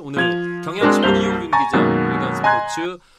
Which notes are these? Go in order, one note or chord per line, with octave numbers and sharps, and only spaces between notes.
F3 G#6 F7
G#3 C4 D4 F#4 A#4
C2 G2 A#3 C5 F7 G7
G#5 A#5 C#6 A6
F#2 B2 D#3 G#3 A#3
D#5 G#5 A#5 C6 F#6 G#6